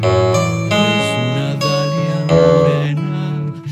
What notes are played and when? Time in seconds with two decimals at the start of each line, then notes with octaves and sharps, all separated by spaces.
0.03 F#2
0.34 D5
0.71 G#3
1.61 C#5
2.29 E2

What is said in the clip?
es una dalia morena